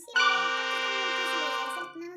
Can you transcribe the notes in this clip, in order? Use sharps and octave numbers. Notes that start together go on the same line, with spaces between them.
C4 A#4 C5 D6 F#6